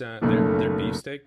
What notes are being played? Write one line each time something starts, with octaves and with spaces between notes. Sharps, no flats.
F#1 B1 A3